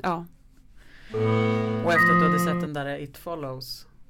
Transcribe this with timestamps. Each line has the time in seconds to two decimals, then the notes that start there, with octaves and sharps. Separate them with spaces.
1.14 A2 B3 A4
1.95 F3 D#6 A#6 B6